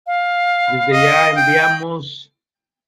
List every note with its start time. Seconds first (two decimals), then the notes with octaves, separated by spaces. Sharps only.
0.07 F5
0.93 D#5
1.37 G5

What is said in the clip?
Desde ya enviamos